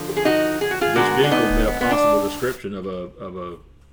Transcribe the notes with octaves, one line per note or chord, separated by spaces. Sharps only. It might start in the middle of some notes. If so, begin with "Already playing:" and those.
Already playing: D3 F3
G#4
D#4 F#4
G#4
F#4
F4 G#4
D3 G#3 B3 F#4 A#4
D4
B3 D#4
B3
B3
D4